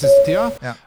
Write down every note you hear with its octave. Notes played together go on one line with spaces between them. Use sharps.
C#5